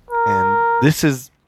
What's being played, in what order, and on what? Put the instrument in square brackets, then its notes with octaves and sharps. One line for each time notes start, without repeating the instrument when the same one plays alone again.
[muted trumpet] A#4